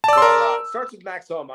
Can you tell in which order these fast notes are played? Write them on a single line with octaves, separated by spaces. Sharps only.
A5 D5 E6 C6 A#4